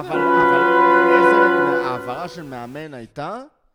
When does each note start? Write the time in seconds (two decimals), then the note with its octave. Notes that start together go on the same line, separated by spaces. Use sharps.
0.13 F3 F#3 C#4 F4 B4